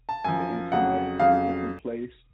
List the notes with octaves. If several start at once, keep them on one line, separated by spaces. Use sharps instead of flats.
A5
F#2 F3 G#5
F2 C#3 F#3 F#5
F2 C#3 F#3 F5